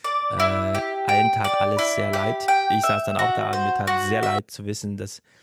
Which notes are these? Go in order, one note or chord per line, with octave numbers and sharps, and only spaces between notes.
D5
E4
G4
G5
D5
E4
G4
G5
E5
F#4
C5
F#4
E5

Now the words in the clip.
Äh, allen tat alles sehr leid. Ich saß dann auch da und mir tat sehr leid zu wissen, dass